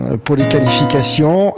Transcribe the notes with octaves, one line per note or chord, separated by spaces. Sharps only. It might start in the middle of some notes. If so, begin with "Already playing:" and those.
A#2 E3 G#3 C#4 D#5
B3 D#4 F4 B5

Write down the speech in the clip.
pour les qualifications.